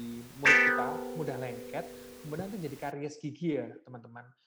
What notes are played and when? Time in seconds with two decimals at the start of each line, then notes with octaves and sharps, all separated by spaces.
0.45 B3 G4 A4 A#4 C5 A5